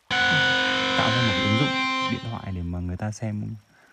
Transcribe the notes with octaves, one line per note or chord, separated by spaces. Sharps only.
C4 F#5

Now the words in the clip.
Tạo ra một cái ứng dụng điện thoại để mà người ta xem